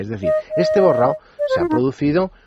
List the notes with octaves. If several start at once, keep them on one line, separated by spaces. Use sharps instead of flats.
D#5
D#5
D5
C5
F4
D#4